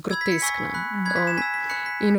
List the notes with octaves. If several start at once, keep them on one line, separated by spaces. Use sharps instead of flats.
B5 E6 G#6
B6
C#7
G#5 C#6 E6 B6
B5 F#6
B5 F#6 G#6
B6
E7
G#5 E6 B6
B6
B5 F#6 C#7
B6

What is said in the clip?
groteskna. Um, in